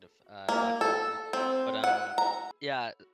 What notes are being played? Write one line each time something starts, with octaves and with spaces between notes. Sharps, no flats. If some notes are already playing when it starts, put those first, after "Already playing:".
A#3
A4
C4
F#5
A#5